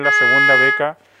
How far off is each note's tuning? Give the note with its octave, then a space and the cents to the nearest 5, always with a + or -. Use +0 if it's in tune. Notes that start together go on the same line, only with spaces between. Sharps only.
G#4 +20